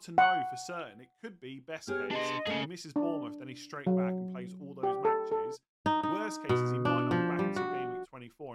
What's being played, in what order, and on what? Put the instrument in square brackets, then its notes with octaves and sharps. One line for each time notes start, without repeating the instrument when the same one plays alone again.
[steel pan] F#5
[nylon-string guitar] B3 G4 G#4 [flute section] C#5 F6
[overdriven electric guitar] D4 C6 [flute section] D#5
[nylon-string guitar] A3 A#3 [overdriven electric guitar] C#4 G#4
[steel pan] D4
F#3
G4
A4
A4
[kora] D#4
D#4
B2
D4
F3
G3
F#4